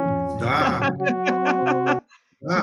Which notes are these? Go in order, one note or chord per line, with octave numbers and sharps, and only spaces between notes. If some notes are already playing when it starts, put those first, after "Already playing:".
Already playing: C#4
F2
C#3
F#3
F#3 F#4
C4
C3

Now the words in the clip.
Da. da.